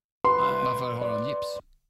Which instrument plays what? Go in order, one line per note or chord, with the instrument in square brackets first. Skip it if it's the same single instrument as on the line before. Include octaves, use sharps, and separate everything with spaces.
[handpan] B4 [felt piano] C6
[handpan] D5